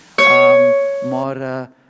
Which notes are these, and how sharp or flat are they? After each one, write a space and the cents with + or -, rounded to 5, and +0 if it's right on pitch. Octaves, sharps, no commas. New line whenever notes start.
C#5 +5